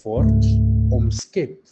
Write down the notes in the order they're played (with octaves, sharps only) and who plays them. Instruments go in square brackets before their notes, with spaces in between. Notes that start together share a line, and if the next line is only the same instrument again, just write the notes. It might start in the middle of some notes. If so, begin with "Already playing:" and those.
[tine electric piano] C#2 G#2 A3